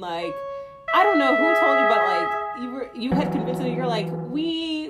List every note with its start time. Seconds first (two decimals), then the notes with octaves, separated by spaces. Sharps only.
0.23 C#5
0.88 E5
1.40 G#4
3.12 E3 F#3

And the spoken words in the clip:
like i don't know who told you but like you were you had convinced me you're like we